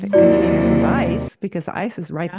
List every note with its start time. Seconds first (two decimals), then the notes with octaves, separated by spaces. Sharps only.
0.13 D#2 C3 F#3 E4 F#4 D5